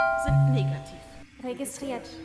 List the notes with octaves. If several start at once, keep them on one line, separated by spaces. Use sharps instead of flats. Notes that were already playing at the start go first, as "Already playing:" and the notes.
Already playing: E5 G5 C6 F6
C#3